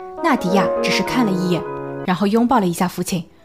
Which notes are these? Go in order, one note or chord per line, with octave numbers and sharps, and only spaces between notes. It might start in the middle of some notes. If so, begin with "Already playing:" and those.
Already playing: F#4
D#4
C#4
A#3 D#4
F4
A#3 G#4
A#4
D#3 B4
G#4
G#4
C#3 B4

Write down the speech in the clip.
纳迪亚只是看了一眼，然后拥抱了一下父亲，